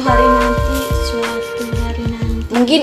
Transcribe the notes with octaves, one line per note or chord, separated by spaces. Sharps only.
A#4 D5 C6 G6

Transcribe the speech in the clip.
hari nanti, suatu hari nanti. Mungkin